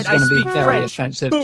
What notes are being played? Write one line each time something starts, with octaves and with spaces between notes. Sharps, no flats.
F#6
F#4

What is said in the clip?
is I going to be speak very French. offensive Boom.